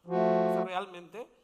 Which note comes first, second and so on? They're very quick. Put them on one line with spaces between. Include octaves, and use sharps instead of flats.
F3 F#4 A3